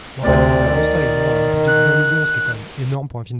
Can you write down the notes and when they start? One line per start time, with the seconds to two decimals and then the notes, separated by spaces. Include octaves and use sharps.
0.22 D2 C3 D5
0.69 D#3
1.68 F#6